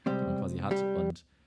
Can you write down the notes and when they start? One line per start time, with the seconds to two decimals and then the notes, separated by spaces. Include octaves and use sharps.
0.06 C3 F3 G3 G#3 C4 G4
0.71 G3 G4